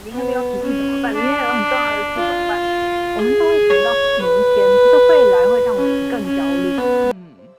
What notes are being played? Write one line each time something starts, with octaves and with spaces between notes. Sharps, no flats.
B3
C#4
D4
F4
G#4
C#5
B4
C#4
C#4
B3